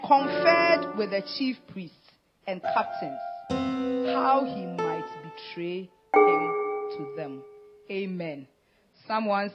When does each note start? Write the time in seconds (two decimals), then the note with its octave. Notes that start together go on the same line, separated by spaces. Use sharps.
0.18 G1 F3 F#3 C#4 D4
2.63 E5 F5 G5
3.50 B3 C4
4.05 D#5 F5
4.78 A4
6.14 G#4 G5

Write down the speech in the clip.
conferred with the chief priests and captains how he might betray him to them. Amen. Someone